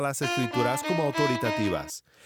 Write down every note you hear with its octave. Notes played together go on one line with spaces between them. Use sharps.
F4
D4
D#4
E4
D#4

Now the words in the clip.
las escrituras como autoritativas.